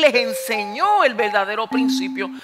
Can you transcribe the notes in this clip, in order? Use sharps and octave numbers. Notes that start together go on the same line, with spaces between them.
C5
G#5
G#5
C4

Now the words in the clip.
les enseñó el verdadero principio